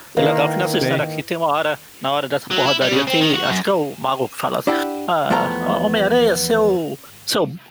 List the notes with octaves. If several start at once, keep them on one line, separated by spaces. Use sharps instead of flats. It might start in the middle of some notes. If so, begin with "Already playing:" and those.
D#3 A#3 E4 B4 D#5
F#3
E4
G3
C#3
C4
D#3
F#4
F#2
D4 E4 G4 F#5 G5
E2 F3 A3 B3 G5 A#5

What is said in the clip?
É legal que nessa história aqui tem uma hora, na hora dessa porradaria, tem. Acho que é o Mago que fala assim. Ah, Homem-Areia, seu. seu